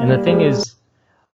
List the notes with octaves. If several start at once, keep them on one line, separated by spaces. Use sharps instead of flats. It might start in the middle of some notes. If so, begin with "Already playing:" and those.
Already playing: A#3
G3
G3
G#3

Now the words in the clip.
and the thing is,